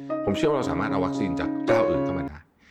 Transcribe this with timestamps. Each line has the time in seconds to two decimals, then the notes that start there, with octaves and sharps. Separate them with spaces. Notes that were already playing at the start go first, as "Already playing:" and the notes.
Already playing: C#3
0.09 D#4 D#5
0.35 D#4
0.62 C#3
0.88 C#3
1.15 C#3
1.42 D#4
1.68 F4 C#5
1.94 C#3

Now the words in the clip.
ผมเชื่อว่าเราสามารถเอาวัคซีนจากเจ้าอื่นเข้ามาได้